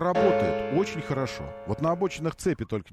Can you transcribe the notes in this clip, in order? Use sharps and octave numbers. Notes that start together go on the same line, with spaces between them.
G#2 F4 A4 C#5 F5